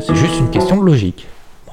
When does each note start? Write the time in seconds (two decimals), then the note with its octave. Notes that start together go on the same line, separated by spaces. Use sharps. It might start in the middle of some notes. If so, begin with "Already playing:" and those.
Already playing: E4 A4 D#5
0.09 E3
0.55 F#3 F#4 C5 E5 A5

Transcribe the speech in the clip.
C'est juste une question de logique.